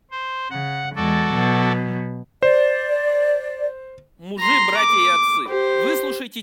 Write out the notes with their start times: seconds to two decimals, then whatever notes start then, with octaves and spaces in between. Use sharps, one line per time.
0.11 C5
0.51 C#3 F#5
0.96 E2 G#3 F#4 A4 D5
1.33 B2 F#3
2.43 C5 D5
4.39 A#5 C6
4.77 D6
5.48 G4 C5